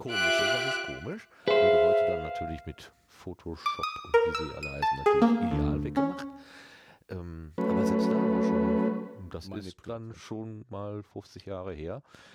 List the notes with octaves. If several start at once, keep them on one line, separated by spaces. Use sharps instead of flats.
F4 G4 E5 F#6 D7
G#4 B4 C5 E5 F5
D6
D#6
A#4
E6
D#7
A5
G#4
A#3
D2
C#4
F#3 A3 C#4 B4